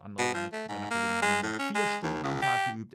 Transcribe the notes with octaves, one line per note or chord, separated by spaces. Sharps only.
B2
F3
A3
G#2
A#3
G#3
A2
C#4
G#3
D#2
C#2
G4